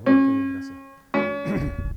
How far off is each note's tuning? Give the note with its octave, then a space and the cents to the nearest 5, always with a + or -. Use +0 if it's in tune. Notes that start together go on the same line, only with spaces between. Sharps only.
C#4 -35
C#4 +35